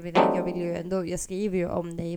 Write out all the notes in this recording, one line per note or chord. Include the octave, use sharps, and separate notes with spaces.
F#3 G3 A3 C4 D4 D#4